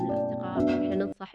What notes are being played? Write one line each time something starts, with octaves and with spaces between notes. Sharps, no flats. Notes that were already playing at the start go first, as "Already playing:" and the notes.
Already playing: B2 F#3 A3 C#4 E4 G5 A5
D5
F#3 B3 D4 E5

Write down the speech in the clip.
من الأصدقاء. إحنا ننصح